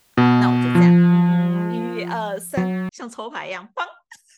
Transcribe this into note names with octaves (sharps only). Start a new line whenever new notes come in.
B2
F3
F#3